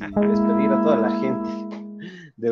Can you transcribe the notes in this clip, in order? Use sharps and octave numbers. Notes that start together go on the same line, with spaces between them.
G#3 A#3 E4